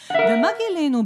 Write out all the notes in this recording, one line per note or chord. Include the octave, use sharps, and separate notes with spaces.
A#4 E5 F#5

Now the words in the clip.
ומה גילינו